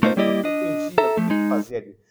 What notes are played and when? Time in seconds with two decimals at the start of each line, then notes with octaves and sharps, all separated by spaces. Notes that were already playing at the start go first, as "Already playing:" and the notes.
0.03 A3 A#3 D#4 F4 C5
0.17 G3 A#3 E4 G4 D5 D#5
0.44 D4 D#5
0.98 A4 E5 A#5
1.17 F3 A3
1.30 G#3 D#4